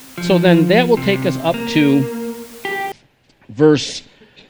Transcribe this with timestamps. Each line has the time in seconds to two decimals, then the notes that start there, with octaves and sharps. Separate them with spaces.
0.18 F3
0.97 C3
1.54 A#3
2.65 G4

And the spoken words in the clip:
So then that will take us up to verse